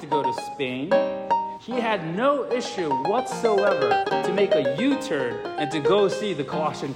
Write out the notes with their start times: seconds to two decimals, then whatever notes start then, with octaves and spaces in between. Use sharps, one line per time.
0.11 G#3 C#4 A#5
0.24 A#5
0.38 G#5
0.91 G3 C4 D#4 C#5
1.31 A#5
1.71 G3 C4 D#4
2.51 G#3 D#4 G#5
2.65 G#5
2.78 G#5
2.91 A#5
3.05 G#5
3.18 G5
3.31 F3 A#3
3.45 F5
3.58 C5
3.67 C#5
3.71 C5
3.82 G#4
3.91 G4
4.06 G#4
4.11 D#3 A#3 C#4 G4
4.24 G#4
4.38 D#5
4.51 D#5
4.65 C#5
4.78 C5
4.91 D#3 G#3 D#4 C5
5.20 A#4
5.31 G#4
5.45 F4
5.58 G4
5.71 G#3 D#4 G#4
5.85 A#4
5.98 C5
6.12 C5
6.52 F3 G#3